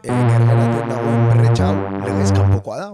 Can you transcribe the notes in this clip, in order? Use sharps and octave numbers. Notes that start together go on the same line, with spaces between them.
B2
A#2
F#2
G2